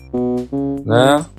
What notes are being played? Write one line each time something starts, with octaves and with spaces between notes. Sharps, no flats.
B2
C#3
D3